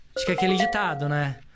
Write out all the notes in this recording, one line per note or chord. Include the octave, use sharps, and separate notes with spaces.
C5
A#4
F#5
G#4
F5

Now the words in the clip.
Acho que é aquele ditado, né?